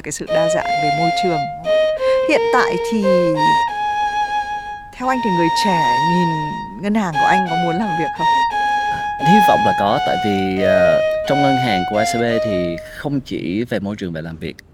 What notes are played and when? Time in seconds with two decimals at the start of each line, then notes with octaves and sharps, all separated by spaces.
0.28 D#5
0.63 F5
1.65 D#5
1.99 C5
2.33 A#4
3.03 C5
3.38 A#5
3.71 G#5
5.09 A#5
7.14 G#5
7.49 F#5
7.83 G#5
8.18 A#5
8.53 G#5
9.21 G#5
9.90 F#5
10.59 D#5
11.27 F#5
11.95 F5
12.30 D#5